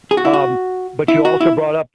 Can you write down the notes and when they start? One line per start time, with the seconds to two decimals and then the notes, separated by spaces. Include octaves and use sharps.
0.11 G#4
0.17 F#4
0.25 E4
0.33 F#4
1.08 E4
1.25 F#4
1.41 E4